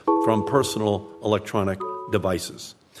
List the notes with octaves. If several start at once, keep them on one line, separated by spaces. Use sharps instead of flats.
E4 G#4 B4 A5 C#6
F#4 A4 C#5 B5 D#6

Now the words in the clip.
from personal electronic devices.